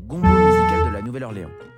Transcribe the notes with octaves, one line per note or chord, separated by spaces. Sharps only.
E2 F#3 A4